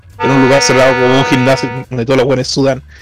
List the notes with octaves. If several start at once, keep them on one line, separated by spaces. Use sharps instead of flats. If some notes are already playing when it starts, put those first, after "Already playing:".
B3 A#4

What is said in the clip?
en un lugar cerrado como un gimnasio donde todos los weones sudan